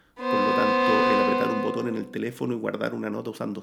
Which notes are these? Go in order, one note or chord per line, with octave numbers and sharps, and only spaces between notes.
B3 C5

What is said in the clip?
Por lo tanto, el apretar un botón en el teléfono y guardar una nota usando